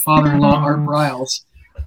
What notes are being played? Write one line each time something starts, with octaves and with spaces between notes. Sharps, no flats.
C4
D4
F3
G#3
D3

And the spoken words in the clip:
father-in-law Art Briles,